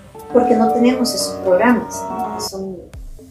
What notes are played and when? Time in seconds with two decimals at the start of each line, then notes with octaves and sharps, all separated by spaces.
0.15 A4
0.30 D3
0.50 D3
0.70 D5
0.93 D#5
1.20 F#2
1.47 A#5
1.65 A#4
1.93 E5
2.10 F#4
2.24 G#3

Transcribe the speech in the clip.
porque no tenemos esos programas, que son,